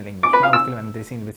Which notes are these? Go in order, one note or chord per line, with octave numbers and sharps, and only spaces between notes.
D6
B4
F5
E6